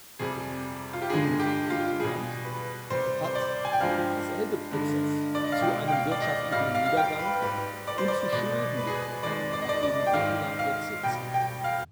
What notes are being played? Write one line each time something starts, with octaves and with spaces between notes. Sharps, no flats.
F2 C3 G3 G#4
F4
G4
G2 D3 G#3 G#4
G4
F4
B2 G3 G#4
B4
C3 G3 C5
C5
D5
G#5
G5
G2 F3 G#3 F5
G2 D3 G#3
D5
D#5
F5
B2 G#3 G5
G5
F5
D5
D#5
G#2 G3 F5
F5
F5
G5
B4
G#2 G3 B4
D5
C5
D5
B2 G#3 D5
B4
G#4
B4
F2 D#3 G#3 D5
D5
D#5
D5
D5
G5
G#2 D#3 G#3 F5
F5
B2 G3 G5
G5
F5